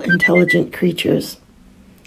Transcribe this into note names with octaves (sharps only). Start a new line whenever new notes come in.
G6
B6
C7
B6